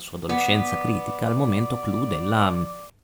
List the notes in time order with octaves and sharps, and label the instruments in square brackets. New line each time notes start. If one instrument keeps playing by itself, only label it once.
[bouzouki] B3 [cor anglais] D5